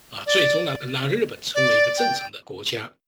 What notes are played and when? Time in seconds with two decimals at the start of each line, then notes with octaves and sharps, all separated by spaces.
0.26 D5
1.55 D5
1.98 G5